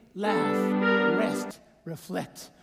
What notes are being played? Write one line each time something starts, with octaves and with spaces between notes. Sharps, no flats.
G3 B3 D4 A4
A#4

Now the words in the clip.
laugh, rest, reflect.